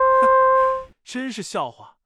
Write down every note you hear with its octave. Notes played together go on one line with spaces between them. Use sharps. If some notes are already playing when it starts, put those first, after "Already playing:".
Already playing: C5